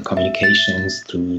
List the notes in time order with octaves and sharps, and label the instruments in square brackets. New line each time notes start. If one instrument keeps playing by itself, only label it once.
[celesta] E5
A6